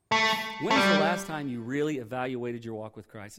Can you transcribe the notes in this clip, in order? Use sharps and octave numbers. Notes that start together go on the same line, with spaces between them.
A3
A3
G3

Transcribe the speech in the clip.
When's the last time you really evaluated your walk with Christ?